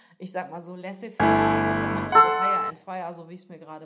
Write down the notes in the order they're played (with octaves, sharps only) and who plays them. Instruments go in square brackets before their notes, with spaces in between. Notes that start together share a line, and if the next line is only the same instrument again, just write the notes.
[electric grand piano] G1 A3 E4 [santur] G#5
[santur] A4 C6 [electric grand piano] F#5